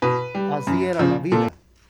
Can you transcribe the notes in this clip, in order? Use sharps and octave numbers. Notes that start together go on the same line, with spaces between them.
B2 B4
G3
F#2
C#3 F3
A#2 A4